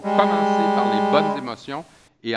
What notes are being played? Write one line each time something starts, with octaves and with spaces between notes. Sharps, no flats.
G3 G#3